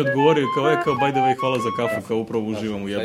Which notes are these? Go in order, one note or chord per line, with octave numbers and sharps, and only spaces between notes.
C#5
A5
C6
F4
C#6
G#5
G5
C#6
C#6
E5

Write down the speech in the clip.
odgovorio kao, e, kao, by the way, hvala za kafu, kao upravo uživam u jednoj